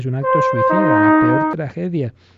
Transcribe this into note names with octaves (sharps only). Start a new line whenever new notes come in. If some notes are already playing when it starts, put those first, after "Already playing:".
C5
D#4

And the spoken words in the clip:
Es un acto suicida, la peor tragedia,